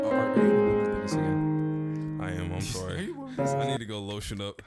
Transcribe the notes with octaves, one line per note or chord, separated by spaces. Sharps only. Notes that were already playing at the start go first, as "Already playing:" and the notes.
Already playing: C#4 D#4
C4
G#3
D#3
C#3